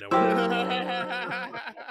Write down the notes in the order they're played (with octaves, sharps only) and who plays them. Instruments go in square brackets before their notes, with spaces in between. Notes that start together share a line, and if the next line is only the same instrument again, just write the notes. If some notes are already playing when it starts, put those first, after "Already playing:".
[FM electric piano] F#3 C5 E6 [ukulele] E4 G4 A#4